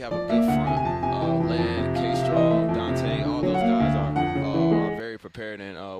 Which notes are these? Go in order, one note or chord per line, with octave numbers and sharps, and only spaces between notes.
F3 D5
A#3 E5
D2 F#5
C3 G#5
G#5
F2 A5
C3 G#5
E3 G5
F2
F2
C3
F2 F5
C3 F5
E5
E3 D#5
A3 E5
F2
C3
D2
D3
F#3
F#5
A#3 F5
D2
D3
F2 F#5
C#3
E3
G#3